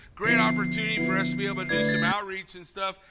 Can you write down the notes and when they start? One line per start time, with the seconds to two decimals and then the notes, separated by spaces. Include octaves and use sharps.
0.24 D3 F3 B3 E4 C7
0.97 D3 F3 B3 E4
1.69 D3 A3 E4 B4 D5 G#6
1.89 A6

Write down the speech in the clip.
great opportunity for us to be able to do some outreach and stuff.